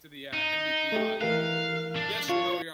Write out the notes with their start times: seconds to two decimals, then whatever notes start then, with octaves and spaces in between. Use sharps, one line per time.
0.33 D#4
0.92 A3 G4
1.21 E3 A#4 F5 F#6
1.96 D4
2.29 F4 C#5